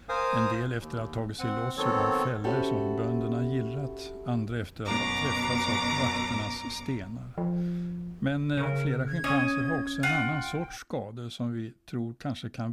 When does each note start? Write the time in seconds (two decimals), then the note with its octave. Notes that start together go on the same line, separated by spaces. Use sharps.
0.09 A#4 C5 F5 G#5 D#6
0.80 D#2
1.39 C4 F#5
1.77 D#3 F#3 B3 C4 A4 C#5
2.44 C4 C#4 E4 F#4 G4 A4
4.85 F#2 B2 A#5 D6
7.38 F3
8.57 C#3 A#4
9.08 G#6
9.24 C#4 C#5 D#5
10.03 F4 F#5 G5